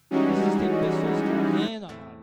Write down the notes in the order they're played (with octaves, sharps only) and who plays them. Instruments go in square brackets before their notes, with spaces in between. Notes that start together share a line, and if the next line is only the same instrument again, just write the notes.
[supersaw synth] E3 G3 G#3 C#4 D#4 F#4